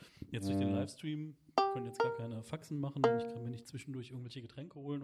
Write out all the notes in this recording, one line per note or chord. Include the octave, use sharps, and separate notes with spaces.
G2
G4
A#4
A#3